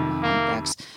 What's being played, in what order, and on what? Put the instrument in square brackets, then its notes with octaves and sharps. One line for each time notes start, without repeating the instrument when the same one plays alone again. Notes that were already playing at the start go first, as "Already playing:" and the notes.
Already playing: [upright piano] F2 C3 D#3
[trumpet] A#3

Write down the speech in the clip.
mulle anteeksi,